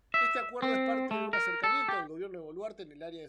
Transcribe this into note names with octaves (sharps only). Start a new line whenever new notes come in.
E5
C4
A3
A#4
A4
G4